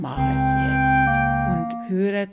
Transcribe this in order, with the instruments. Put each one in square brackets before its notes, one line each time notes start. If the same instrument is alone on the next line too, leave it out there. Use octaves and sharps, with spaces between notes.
[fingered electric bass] C#2 [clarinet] C4 [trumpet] G5
[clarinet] A#3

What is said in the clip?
mach es jetzt und höre